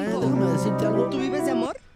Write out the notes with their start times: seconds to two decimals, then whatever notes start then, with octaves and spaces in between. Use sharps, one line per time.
0.07 F#3
0.21 C3
0.36 G3
0.51 C4
0.65 D#4
0.80 E4
0.95 G4
1.17 F#4
1.39 E4